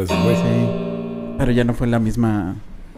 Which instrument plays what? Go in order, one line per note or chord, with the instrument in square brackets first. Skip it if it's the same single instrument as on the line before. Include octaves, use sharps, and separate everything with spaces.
[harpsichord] A#1 G2 A#5